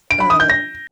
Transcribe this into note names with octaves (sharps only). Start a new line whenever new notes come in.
D7
B5
D#6
G6
A#6